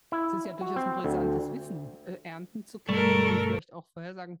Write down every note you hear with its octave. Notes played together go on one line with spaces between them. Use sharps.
E4
F#4
C4
D2
G2 B2 D3 G3 A3 A4 A#4